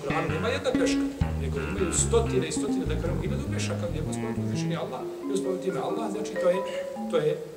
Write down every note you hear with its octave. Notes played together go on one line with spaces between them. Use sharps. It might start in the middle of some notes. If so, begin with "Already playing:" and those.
D3
F#2
C#4
D#2
D2
D2
C#2
C3
C#4
C4
A#1
F#1
C#2
G#2
E1
A#2
A2
E3
F4
C#4
C5
G4
D#4
A4
C5
B5
C#5
A3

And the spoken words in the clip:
Koranu nema jedna greška, nego imaju stotine i stotine, da kažemo, hiljadu grešaka, gdje je spomenuti uzvišeni Allah, i spomenuti ime Allah, znači to je, to je